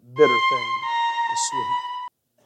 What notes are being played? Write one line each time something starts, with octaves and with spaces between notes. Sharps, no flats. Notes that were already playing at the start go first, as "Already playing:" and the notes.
C6
A#5
B5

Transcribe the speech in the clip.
bitter thing is sweet.